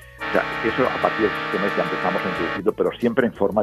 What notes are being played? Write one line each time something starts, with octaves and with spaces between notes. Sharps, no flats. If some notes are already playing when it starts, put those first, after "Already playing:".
D#3 A3 C#4 A#4 D5